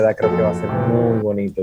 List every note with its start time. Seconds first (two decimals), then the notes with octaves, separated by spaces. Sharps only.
0.22 F2 A4
0.69 C3 E3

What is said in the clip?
da, creo que va a ser muy bonito.